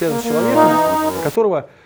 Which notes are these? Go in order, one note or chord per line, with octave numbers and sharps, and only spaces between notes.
A#3
A#3
A#2
A#3 D#4
E3
F#2
F#2
E3